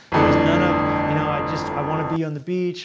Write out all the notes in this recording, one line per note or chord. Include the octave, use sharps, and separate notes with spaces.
G1 F2 E3 A3 D4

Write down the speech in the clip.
There's none of, you know, I just, I want to be on the beach.